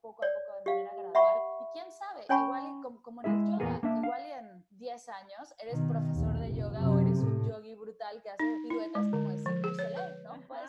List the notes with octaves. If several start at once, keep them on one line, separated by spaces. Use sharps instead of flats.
C#5 D5
G4 F5
E5 F#5 B5 C#6
C#4 C#5 G#5 B5 C#6
G#3 E4 G#4 E5
E2 A#2 A#3 B3 G#4
A#3 D4 E5
F5
B2 D#3
A#1 D#2
F1 A#1
F#2 C3
A2
D#4
E4
G#3
D3
F3
G#4
C#5
B4